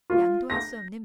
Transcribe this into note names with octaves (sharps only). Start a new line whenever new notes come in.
F4
A#6